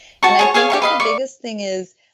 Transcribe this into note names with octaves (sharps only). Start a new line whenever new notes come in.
F#4 A5 C#6
G#4 C#5 C#6
G#4 C#5 F5 G#5
G4 F5 C#6
B4 D#5 F5
D5 C#6